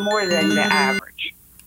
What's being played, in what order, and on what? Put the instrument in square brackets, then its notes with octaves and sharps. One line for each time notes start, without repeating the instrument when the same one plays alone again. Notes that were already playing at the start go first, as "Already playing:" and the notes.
Already playing: [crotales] F#6
A6
[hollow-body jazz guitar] G3 [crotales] F7
[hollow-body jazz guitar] G3
[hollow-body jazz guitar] G#3 [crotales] F#6
[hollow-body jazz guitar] G#3
[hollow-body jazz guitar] G3 [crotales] C7